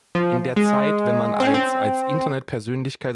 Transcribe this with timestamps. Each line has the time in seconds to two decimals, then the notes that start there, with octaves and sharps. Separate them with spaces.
0.15 F3
0.56 G#3
1.40 C4
1.47 C#4
1.54 C4